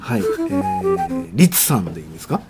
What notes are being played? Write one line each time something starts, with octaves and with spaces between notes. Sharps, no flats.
A4
E4
C#4
G#5
G4
G5
C4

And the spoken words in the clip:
はい、えー、リツさんでいいんですか？